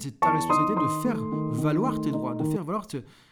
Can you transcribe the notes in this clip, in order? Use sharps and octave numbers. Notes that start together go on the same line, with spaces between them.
E2 A5 C#6
D#4 C6 D#6
D#3 C6 D#6
A3
D#3
D#3
A3
D#4
D#3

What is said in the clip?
C'est ta responsabilité de faire valoir tes droits, de faire valoir